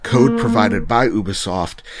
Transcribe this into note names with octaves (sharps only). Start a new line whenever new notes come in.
A#3